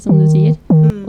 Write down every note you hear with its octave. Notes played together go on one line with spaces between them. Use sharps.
D#3
D#3